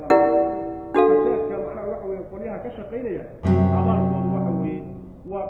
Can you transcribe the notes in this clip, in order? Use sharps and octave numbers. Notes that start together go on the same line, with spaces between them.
E4 G4 A#4 D5 F#5
D4 F#4 A4 F5
F#2 C3 D#3 F#3